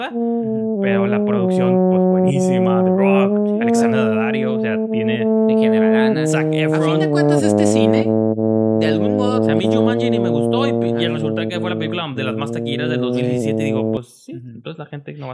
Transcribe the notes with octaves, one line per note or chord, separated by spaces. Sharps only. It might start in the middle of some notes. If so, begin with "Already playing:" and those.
A#3
A3
G3
G#3
F#3
F#3
G3
G#3
A#3
A3
A3
A3
D#3
D3
G#2
A2
A2
A2
G#2
A2
A2
A#2
A2
A2
A2
A#2
B2
A2